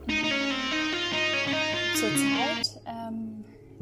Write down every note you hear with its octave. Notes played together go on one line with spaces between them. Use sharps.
D#4
D#4
C#4
C4
D#4
F4
D#4
C#4
C#4
D#4
F4
D#4
C#4
A#3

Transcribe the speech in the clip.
Zurzeit ähm,